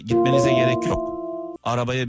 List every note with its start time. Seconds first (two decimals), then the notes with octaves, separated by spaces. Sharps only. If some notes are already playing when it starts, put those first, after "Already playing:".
0.10 A#3 F4
0.33 C#5
0.44 E4
0.55 A#3